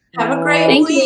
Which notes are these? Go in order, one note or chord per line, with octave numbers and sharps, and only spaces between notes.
E3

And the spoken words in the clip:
Have a great Thank week.